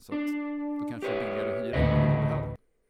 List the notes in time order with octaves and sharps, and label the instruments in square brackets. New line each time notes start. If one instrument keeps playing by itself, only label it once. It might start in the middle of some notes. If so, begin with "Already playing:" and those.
[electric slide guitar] D4
G4 B4 C#5
[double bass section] A1 D2 [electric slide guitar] C#3 B4 D#5